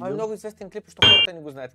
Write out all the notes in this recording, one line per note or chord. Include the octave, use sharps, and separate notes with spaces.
D7 F7 G7